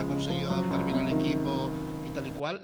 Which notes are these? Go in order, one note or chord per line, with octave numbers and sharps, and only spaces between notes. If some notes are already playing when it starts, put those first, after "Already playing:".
Already playing: C#2 F3 G#3
C#3
F3
F#3
C#2
C3
D#3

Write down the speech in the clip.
ha conseguido adaptar bien al equipo y tal y cual.